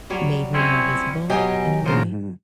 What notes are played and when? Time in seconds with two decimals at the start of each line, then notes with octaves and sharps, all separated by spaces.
0.10 F#3 G3 C#5
0.54 C4 C#4 E4
1.30 B2 F#3 G4 D#5 G#5
1.86 D2 C#3 F4 A#4 C5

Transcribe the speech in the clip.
made me more visible in a way. Mhm.